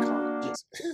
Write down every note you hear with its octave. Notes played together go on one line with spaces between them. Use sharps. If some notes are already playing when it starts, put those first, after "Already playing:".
Already playing: A#3 D4 F#4